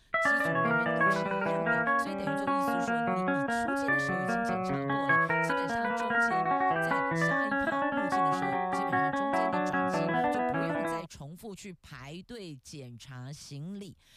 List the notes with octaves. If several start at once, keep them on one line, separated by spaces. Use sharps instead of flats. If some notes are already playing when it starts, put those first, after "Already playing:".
E5
C#4 D5
E3 D5
C#5
A#3
A#4
E3 D5
C#5
G3
B4
G3
B4
A#4
E3 B4
A#3 A#4
C#4 C#5
G3
C#4
C#4
A#3
A#3
F#3
C#4
A#3
C#4
C#3 D5
F#3
A#3
F#3
C#3
C#4
E3 C#5
E3 A#4
C#4 B4
A#3
B4
A#3
B4
A#3 A#4
E3 F#4
F#4
C#4
F#4
E3
G4
C#4 B4
E3
D5
C#4
C#4
E4
C#4
D4
C#4
D4
C#4 F#4
F#3
G4
F#3
C#4 G4
C#4 F#4
C#4
F#3 E4
F#3 D4
F#3 C#4
E3 D4
E4
B3
D4
B3 E4
E3 C#4
D4
E3
E4